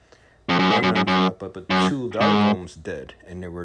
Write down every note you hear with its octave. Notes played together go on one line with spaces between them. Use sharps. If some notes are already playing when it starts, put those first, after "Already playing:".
F2
F#2
G#2
F#2
F#2
F#2
F#2
G#2